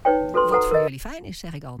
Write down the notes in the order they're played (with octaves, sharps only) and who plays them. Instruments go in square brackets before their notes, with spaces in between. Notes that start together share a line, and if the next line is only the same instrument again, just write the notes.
[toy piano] D#4 B4 C#5 G5
F#4 A4 B4 C6
A4 B4 F#5 A#5
A#4 D#5